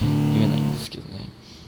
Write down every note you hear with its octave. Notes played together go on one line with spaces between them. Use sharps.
A2 D3